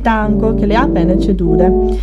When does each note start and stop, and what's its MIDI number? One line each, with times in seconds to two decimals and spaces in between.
0.23 0.64 49
0.23 0.64 55
0.23 0.64 57
0.66 1.30 51
0.66 1.30 53
0.66 1.30 55
0.66 1.30 57
0.66 1.30 64
1.46 1.93 56
1.46 1.93 57
1.46 1.93 66